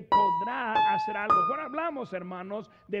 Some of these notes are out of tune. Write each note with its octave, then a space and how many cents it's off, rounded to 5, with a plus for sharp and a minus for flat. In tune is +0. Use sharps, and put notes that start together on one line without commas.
B5 -30
A5 -40
D#6 -30